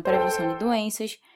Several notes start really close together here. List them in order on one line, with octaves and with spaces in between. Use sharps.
C5 A4 G5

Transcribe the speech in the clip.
prevenção de doenças,